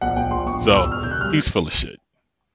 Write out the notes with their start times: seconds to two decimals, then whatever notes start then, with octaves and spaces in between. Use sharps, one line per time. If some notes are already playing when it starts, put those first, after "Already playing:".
0.01 A#1 F#5
0.16 A#1 G5
0.31 A#1 C6
0.46 A#1 C#6
0.61 E1
0.76 E1 E6
0.91 E1 F6
1.03 C#3 G6
1.11 F#6
1.21 G3 F6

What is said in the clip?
So he's full of shit